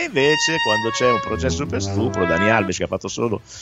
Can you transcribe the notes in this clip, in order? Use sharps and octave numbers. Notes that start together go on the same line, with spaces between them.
A#5
A#5
C#5
E2
G2
E4